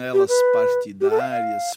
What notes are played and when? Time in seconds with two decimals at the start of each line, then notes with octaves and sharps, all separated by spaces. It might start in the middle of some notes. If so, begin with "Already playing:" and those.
0.13 G4
0.29 B4
1.01 G4
1.11 A4
1.20 F5
1.30 F5